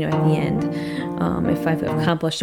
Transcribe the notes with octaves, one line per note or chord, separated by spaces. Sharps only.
D#3 F3
A#3 D4
F3
A#3 D4
A#2 D#3